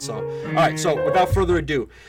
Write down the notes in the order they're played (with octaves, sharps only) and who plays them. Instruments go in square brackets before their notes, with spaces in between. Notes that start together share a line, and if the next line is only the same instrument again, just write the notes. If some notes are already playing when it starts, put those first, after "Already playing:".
Already playing: [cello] C#3
[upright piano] A#4
[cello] D#3
[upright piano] C5
C#5
C5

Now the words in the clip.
So, all right. So, without further ado,